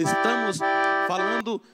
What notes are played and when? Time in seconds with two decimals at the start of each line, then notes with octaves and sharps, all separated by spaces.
0.03 E4 G4 D5 G5
0.60 E4 G4 D5 G5
1.17 E4 G4 D5 G5